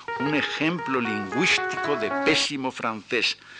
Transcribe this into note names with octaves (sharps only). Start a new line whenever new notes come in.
A#4
A#4
G#4
A#4
F#4
G#4
F#4
F#4
E4
C#4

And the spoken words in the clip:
un ejemplo lingüístico de pésimo francés,